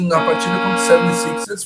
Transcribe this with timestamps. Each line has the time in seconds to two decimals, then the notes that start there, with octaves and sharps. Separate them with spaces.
0.13 A#3 C#4